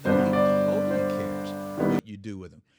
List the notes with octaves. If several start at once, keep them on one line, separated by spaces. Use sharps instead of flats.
G2 D3 F#3 B3 D4 C5
D5
C5
D#3 G3 B3 E4